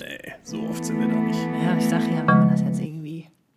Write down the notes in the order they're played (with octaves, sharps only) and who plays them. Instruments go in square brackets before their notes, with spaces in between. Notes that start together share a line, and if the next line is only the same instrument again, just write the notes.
[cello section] E3 A3 B3
[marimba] C#3 F3 G#3